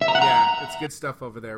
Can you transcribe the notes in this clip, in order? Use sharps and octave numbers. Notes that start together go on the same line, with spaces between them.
E5
A#5
F#5
A#5